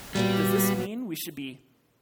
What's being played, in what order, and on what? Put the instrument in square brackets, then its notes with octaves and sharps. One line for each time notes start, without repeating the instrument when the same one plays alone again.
[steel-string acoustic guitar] A#2 F#3 B3 [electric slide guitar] G3